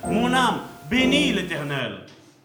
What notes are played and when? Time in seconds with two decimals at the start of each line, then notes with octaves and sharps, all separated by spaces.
0.03 C2 C3 F3 A3 F5
0.97 C2 C3 F3 A3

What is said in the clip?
Mon âme bénit l'éternel.